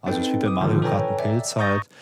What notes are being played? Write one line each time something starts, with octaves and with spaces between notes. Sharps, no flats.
C4 D#4 A4 B4 G5
D6 D#6
A#2 D3 D#3 F3
A4 B4 C#5 G5 G#5 A#5
D5 E5
A#5 C#6 D#6 G6 A6 A#6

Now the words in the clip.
Also es ist wie bei Mario Kart ein Pilz halt.